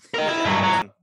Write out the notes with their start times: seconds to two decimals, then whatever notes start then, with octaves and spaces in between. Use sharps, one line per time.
0.14 A#4 D#5
0.29 E4
0.45 G2 F#3
0.64 F#3